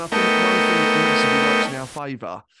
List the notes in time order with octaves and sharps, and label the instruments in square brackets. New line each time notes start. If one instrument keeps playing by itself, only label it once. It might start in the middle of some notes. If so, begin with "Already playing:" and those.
[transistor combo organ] A3 B3 D#4 A#4 C#5 G5